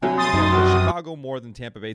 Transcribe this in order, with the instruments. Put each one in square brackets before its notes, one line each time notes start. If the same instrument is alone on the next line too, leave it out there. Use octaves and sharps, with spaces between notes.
[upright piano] C2 F#3 [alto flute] G#5
[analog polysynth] C6 D#6 A6
[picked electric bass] F#2 [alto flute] D#4
[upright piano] F1 [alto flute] F#4
[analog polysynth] D#6